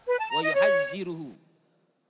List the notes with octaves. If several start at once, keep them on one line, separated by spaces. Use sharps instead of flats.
B4
A5
A#5
D#5
C#5